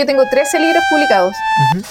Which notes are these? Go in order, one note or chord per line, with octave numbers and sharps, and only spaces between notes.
G#5
G5
A5